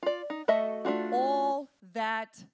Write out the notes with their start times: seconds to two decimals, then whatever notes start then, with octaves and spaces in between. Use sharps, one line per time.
0.03 F4 D5
0.30 D#4
0.48 A3 F#4 A4 D#5 E5
0.85 A3 D4 F4 F#4